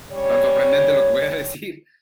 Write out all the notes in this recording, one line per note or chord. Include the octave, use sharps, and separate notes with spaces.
G3 C#4 C#5